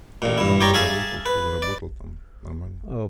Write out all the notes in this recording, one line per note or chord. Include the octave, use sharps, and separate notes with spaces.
A1 A#2
G2 E4
G4 C#5 D5 A#5
G#4 E5 F5 G#5 A5
B4
D5